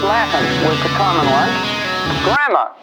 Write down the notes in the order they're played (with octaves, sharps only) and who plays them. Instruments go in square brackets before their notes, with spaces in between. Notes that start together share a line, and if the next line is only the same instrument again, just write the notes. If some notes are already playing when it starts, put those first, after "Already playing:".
Already playing: [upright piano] E2 B2 A3 D4 [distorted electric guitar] D3
[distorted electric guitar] F#3
[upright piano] E2 C#3 G#3 B3 F#4 [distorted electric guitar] E3
[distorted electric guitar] F#3
D3
D3
[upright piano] B2 G#3 C#4 G#4 [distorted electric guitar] F#3
[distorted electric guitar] G#3
F#3
[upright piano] E1 D2 C#3 [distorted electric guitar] E3
[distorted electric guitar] D3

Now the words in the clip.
Latin was the common one. Grammar.